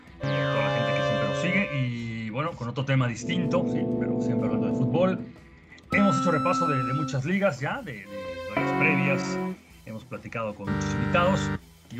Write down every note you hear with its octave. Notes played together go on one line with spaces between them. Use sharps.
C#3 C5 D5
C2 A#2 D3 F3 A3 B3
C4 E6
C5
C#3 F#3 E4 F#4
D2 G2 D3 G3 A#4